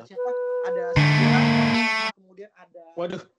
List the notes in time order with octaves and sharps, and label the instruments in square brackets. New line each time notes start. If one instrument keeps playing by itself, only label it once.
[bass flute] B4
[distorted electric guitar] G#2 A3 [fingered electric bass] D3
[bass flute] A#3
[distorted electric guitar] A3